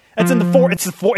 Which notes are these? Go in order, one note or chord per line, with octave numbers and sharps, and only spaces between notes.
F3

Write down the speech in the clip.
That's in the four. It's the four.